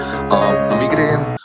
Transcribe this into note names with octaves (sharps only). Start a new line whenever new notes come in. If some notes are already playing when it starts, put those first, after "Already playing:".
Already playing: C#2 C#3 F#4
C#2
C#3 C#5
D#5
G#3 C#5
A#2 D#5
B1
B2